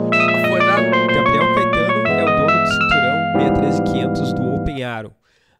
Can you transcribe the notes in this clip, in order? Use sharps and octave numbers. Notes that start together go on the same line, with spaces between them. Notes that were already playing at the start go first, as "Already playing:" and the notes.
Already playing: A#2 F3 G#3
E5 E6
D#6
E5 E6
D#5 D#6
D5 D6
A#2 F#3 A3 C#5 C#6
C5 C6
C5 C6
C#5 C#6
C5 C6
C#5 C#6
D5 D6
C#5 C#6
G2 E3 G#3 B3 E5 E6
D#5 D#6
E5 E6
F6
E6
F5 F6
G#2 E3 G3 B3